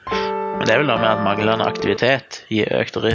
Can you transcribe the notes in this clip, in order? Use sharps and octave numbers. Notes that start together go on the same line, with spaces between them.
C6
G3 A4 A5
G3
F3 D5 D6
A3
A3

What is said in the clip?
Men det er vel noe med at manglende aktivitet gir økt